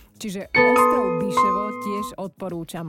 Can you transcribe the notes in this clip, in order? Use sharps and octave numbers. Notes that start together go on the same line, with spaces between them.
B3 A4 C#7
C6 D#6
C6